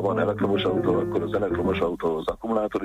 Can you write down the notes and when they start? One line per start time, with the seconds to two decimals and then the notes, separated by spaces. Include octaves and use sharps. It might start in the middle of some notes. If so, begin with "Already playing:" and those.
Already playing: A2
0.09 A3
0.27 G#2
0.41 G3
0.54 F#3
0.68 F#3
0.77 F3
0.85 E3
0.94 F3
1.51 F2 F3
1.64 F2 G3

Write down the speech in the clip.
van elektromos autó, akkor az elektromos autóhoz akkumulátor